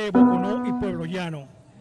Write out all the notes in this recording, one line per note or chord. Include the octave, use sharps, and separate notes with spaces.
B3